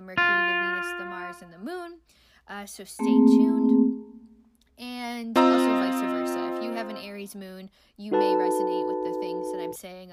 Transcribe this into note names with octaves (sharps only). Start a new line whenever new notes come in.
F4
A3 A#3 C4 G#4
C4 F4 D#5 A#5 E6
D#4 F#4 A4 B4 A5